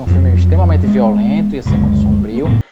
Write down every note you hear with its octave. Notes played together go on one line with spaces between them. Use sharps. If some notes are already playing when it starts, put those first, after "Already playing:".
F2 F#3
G#3 B3
F#1 C#2 D3 G#3
F#1 A2 A#3 C4